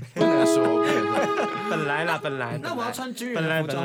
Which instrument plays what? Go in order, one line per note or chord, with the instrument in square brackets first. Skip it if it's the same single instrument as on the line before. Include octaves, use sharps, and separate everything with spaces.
[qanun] E4 [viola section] G#4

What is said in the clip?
不能说，不能说。本来啦，本来。那我要穿军人的服装。